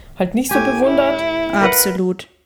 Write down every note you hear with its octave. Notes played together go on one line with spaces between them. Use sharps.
A2 G4 G#5
E4
A#4 B4 F#5